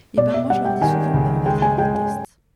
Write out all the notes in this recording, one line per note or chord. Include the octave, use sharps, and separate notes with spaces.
B2 D5
E5
G3 F#5
G5
D#3 G#5
C#2
G#3 G5
G#5
G#3 G5
G5